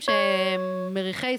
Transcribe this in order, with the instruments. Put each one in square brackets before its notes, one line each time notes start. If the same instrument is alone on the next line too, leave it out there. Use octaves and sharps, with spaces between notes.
[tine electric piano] C#5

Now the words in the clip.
שהם מריחי